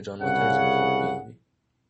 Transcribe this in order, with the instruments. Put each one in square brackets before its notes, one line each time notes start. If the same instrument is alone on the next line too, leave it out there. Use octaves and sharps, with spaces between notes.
[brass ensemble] C2 C#3 F#5